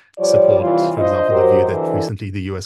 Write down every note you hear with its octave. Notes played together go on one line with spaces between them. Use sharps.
F3 G3 C#5 D5
C3 E3 G3 F4
D4 C5 D#5
F#3 G4 A#4 C5
E2 D3 E3